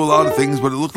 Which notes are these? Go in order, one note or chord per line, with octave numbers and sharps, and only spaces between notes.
G#4
F#4
D#5
A4
G4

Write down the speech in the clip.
a lot of things, but it looked